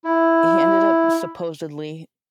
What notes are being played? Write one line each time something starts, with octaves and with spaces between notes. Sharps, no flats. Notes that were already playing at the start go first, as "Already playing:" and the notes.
E4